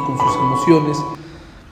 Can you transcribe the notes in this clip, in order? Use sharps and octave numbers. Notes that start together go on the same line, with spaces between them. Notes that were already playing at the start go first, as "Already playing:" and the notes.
Already playing: B5 C#6
B5
C#6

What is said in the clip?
con sus emociones.